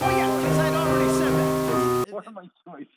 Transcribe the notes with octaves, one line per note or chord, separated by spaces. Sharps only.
C3 G5
D#3
C3
D#3
B2